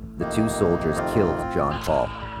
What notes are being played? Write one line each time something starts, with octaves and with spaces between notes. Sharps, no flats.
F2 C3 D#3 A#3 D#4
C4 F4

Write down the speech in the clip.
The two soldiers killed John Paul.